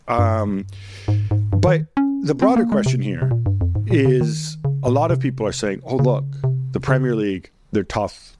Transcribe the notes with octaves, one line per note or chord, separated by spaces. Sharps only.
G2
G#2
G#2
G2
D#3
C#4
C4
A#3
G#3
C3
C3
A#2
G2
F2
G#2
A#2
C#3
D#3
C#3
A#2
C3
C#3
C3
C#3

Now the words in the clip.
Um, but the broader question here is: a lot of people are saying, "Oh, look, the Premier League, they're tough.